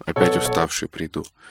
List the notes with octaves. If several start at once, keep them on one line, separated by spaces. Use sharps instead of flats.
B2 F#3 B3 A4 C#5
A4 C#5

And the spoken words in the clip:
Опять уставший приду.